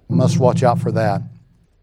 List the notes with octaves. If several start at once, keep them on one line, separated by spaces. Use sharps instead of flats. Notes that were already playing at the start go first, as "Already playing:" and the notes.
A2 C3 E3 F3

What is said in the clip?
Must watch out for that.